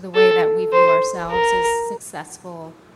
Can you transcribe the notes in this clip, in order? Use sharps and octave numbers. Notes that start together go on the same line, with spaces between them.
A4
C5
A#4